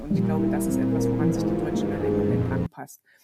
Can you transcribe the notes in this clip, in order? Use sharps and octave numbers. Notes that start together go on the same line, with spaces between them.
A#2 G3
E4
C4
A#4
G#2 E3
F4
G2 A#3
G#4
F2 A#2